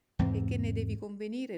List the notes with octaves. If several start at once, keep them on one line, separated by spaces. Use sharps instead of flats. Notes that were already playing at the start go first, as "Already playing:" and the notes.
E2 G#2 C3 C4